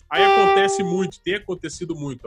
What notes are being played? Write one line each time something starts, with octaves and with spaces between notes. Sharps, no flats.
G4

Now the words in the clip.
Aí acontece muito, tem acontecido muito.